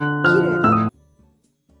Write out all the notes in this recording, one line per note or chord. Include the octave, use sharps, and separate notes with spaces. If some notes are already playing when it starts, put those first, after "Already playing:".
Already playing: D3 F#6
F3 F6
A2 E6
D#6